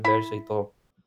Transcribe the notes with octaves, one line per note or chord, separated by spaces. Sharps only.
E4 B5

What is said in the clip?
verso y todo.